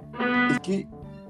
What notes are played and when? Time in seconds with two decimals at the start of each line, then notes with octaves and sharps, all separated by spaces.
0.18 B3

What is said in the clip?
Es que,